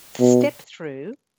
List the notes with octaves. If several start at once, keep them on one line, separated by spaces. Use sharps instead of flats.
B2